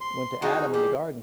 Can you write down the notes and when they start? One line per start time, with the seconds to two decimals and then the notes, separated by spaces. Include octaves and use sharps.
0.01 C6
0.42 E2 G#3 D#4 F#4 F5
0.74 A#2 G4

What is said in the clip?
went to Adam in the garden,